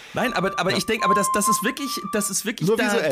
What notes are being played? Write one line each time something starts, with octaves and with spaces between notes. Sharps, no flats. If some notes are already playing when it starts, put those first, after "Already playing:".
D6
C6
D6
D#6
D6